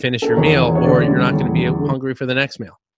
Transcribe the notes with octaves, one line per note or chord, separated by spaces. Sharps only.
A4
A#4
E2 C#5
E2
C#5
D3 D5
G3
E2
E2
D3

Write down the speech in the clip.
finish your meal or you're not going to be hungry for the next meal.